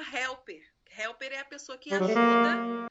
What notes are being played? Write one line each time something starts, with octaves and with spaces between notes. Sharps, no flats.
G3
F#3
A3
A#3